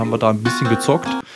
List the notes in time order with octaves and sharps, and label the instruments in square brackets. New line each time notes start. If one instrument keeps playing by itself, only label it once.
[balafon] D4 E4 G#4
[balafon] B3 [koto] F4 F#4
[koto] C4 [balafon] A#4
[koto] A#3 G#5 [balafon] C4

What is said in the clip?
haben wir da ein bisschen gezockt.